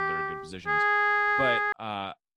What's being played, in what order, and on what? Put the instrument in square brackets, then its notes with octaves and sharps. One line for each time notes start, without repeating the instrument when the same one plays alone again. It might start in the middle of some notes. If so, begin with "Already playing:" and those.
Already playing: [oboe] G4
G#4